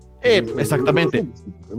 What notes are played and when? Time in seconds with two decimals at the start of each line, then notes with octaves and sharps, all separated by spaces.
0.30 D#4
0.40 F4
0.47 A#4
0.50 G#4
0.61 G#4
0.72 F#4
0.81 G#4
0.92 F#4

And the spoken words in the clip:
Eh, exactamente.